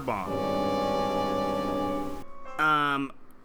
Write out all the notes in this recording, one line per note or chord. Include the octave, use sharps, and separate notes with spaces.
G#1 G2 C#4 D4 D5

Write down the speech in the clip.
bomb. Um,